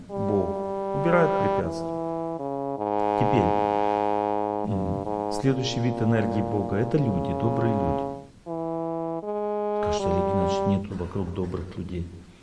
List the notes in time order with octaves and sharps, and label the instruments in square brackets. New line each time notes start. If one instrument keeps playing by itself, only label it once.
[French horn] G3
E3
C#3
G#2
G2
G#2
A#2
C#3
E3
G#3
G3